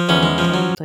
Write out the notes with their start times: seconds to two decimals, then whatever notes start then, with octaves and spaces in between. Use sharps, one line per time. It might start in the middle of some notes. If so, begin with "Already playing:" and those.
Already playing: F3
0.09 E2 C#4
0.23 G#3
0.38 F3
0.54 F#3